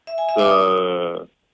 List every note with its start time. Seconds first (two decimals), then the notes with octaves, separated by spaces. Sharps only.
0.07 E5
0.18 G#5
0.29 E5
0.39 D6
0.50 D#6